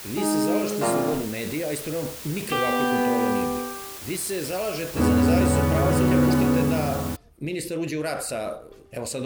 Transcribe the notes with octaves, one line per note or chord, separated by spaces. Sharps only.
G#3 D#4 G#4
A1 A#2 C4 F4 A#5
B3 G4
E2 G#2 D3 B3 C#4